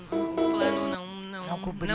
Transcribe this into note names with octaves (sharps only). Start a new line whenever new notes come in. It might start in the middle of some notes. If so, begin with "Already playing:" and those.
E4
E4
C#4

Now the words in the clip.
o plano não, não, Não cobria.